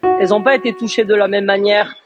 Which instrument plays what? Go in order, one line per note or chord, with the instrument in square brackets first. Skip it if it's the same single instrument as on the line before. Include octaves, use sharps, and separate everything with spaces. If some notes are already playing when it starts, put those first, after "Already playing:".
[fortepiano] F#4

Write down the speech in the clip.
Elles n'ont pas été touchées de la même manière.